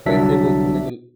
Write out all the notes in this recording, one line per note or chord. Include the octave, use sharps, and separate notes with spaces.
C2 D3 F#3 D4 E5 B6